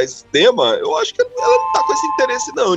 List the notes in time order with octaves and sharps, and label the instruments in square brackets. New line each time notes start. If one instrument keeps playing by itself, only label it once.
[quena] A5 [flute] C6